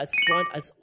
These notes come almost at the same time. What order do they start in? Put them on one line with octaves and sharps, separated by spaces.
D#7 C#7 F#7 A#6 D6